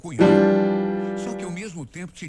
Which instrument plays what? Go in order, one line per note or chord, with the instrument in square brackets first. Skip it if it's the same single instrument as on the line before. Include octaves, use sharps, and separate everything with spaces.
[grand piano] E3 F3 G3 D4 F4